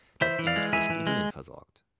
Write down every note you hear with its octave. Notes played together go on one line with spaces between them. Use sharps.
E3 C5 E5
E3
D5 F5
G#3
E3 E5 G#5
E3
G#3